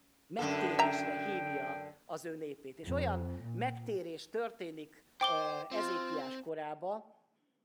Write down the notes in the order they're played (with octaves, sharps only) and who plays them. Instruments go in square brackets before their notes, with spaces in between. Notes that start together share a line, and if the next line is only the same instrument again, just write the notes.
[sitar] F#2 D3 A4
[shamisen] E5 A#5 [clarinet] G5
[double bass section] F2
A#2
[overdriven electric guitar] C5 [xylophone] G5 D6 G7
[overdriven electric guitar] C4 [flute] F4